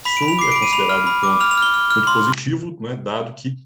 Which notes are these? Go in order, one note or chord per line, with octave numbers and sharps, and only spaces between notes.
B5 B6
D7
B5
F7
D6 C7
B5 D7
D#7
B5 F7
F6
B5
D6
F6 F7
F7
F6 G7
F6
F6
C6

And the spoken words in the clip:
Isso é considerado um ponto muito positivo, né, dado que